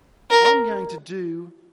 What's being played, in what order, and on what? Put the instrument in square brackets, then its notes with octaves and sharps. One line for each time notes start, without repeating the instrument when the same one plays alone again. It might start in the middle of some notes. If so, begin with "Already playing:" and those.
[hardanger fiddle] A#4